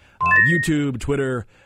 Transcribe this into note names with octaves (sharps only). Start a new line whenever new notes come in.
C6
E7
A6
A#6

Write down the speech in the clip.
uh, YouTube, Twitter,